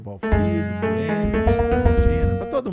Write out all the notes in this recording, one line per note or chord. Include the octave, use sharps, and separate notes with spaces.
A3
F#2 G#3
A3
G#3
E2
F2 A3
F#2 A#3
E2 A#3
E2 B3
F2 A#3
E2
F#2
F2
F#2